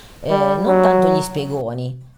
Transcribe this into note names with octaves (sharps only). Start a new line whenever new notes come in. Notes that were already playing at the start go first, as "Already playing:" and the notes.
G3
F#3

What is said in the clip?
eh, non tanto gli spiegoni,